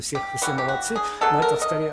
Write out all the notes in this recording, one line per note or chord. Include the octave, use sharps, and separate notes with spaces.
G4
C#3 E3 G3 F#4
G4
F#4
G#4
B2 F#3 A3 A4
A#4
D#5